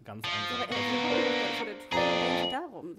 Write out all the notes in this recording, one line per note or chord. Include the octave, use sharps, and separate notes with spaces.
F3
A#3 B3 F#4
D4 A#4 C5
F2 D4 G#4 D5 A#5